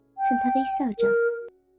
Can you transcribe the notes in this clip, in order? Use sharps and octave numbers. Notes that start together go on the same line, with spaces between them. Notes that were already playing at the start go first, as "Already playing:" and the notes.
G5
A#4